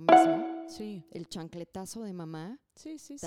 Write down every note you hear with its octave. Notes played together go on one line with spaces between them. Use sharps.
E4 F#5